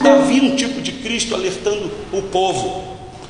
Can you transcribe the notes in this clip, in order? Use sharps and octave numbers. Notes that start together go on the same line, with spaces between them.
C4 D4 C#5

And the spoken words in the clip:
Davi, um tipo de Cristo, alertando o povo.